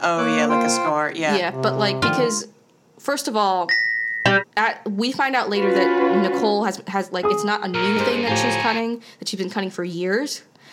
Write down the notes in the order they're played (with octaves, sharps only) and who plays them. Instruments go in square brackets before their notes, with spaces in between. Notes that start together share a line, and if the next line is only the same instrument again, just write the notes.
[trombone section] A#3 [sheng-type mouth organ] C#5 D6 F#6
[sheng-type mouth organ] F4 C5 G5
[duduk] C3
[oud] D3 D#3 F3 [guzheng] F4
[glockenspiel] A#6 B6
[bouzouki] G3
[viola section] C#4 F4 F#4 B4
[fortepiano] G#4 D#6
[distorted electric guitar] A#2 F#3 [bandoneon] A#4
[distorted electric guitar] G2 [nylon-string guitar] G#3 G4 C5
[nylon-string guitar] A2 F3 G4 [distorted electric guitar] F4 C#5 [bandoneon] G#5 A#5